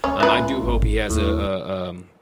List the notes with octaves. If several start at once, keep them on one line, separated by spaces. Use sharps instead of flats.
D#3 B3 C#4
C#2 E3 B4
G#1 G2
D#2 A2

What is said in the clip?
Um, I do hope he has a, a, um,